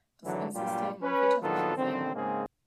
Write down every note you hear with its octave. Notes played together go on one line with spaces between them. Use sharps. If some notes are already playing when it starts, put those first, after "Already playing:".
G#1 D3 E3 F#3
G2 A#2 F#3 G3 F4 G4
C#4 B4
A#1 D#3 F#3 B3 F4 A4
A1 D3 D#3 C4
G#2 C#3 G#3 A#3 C4 G#4